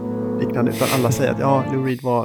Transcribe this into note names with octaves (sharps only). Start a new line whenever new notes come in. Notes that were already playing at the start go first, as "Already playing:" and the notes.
Already playing: A2 F#3 B3
A2 F3 A#3 C#4
C#4
C#4
D4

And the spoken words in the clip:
liknande. Utan alla säger att ja, Lou Reed var...